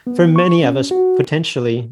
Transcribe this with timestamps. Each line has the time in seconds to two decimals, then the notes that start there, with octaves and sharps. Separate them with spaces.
0.07 B3
0.36 C#6
0.64 C#4
0.91 F#4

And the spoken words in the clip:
for many of us, potentially